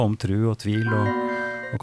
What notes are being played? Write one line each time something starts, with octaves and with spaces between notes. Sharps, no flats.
G6
B3 F#4 B5 C6 F6
A#3 D5 B5 A#6 C7
G6 C7
C5 A#6